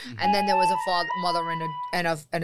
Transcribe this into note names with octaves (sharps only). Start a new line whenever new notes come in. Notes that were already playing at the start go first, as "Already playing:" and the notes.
G#5
A5
B5
A#5
B5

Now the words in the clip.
And then there was a father, mother, and a and a and